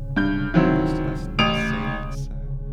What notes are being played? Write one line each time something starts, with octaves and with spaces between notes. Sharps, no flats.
G2 G6
D#3 F#3 C4 E4
A1 D#6 D7 F7